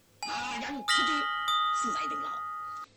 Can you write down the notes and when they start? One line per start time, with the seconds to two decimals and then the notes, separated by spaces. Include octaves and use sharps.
0.23 G#5
0.88 D#6 F6 A#6 B6 F#7 G7
1.48 D#6